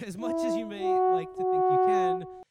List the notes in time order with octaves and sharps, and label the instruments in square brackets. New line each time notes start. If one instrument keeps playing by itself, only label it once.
[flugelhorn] E4
F#4
F#4